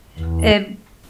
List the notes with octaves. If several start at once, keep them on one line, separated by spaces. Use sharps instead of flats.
E2